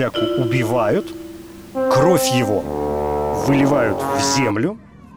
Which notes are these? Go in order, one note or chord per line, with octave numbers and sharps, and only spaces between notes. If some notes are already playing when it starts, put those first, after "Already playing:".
E4 F4 D5
C4
D2
F#1
C#3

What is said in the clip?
убивают, кровь его выливают в землю,